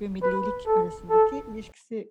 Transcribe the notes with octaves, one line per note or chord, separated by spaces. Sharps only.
B4
A4
A4